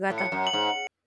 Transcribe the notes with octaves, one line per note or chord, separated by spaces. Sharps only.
A2
C#7
F#2
F#7
G#2